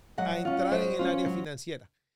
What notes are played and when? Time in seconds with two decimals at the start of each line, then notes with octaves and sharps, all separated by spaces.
0.18 F#3 D#5 F#5
0.45 C#4 F4
0.71 F#3 C5 D#5
0.99 C#4 F4
1.26 F#3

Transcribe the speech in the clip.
a entrar en el área financiera.